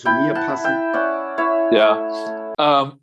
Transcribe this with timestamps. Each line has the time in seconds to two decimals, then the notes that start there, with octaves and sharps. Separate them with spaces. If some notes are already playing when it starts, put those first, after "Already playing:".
0.05 E4 G5 B5
0.35 F#5 A5
0.49 E4
0.64 E5 G5
0.93 C#4 D5 F#5
1.38 E4 C#5 E5
1.82 A3
2.26 A3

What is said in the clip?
zu mir passen? Ja, ähm,